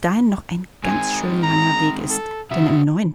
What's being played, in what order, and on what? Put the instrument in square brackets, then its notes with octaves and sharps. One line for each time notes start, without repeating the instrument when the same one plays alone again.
[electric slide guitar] G#3 C4 D#4 [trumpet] G#5
[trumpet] A#5
A4
[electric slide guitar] C#3 F#4 [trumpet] E5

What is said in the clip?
dahin noch ein ganz schön langer Weg ist, denn im Neuen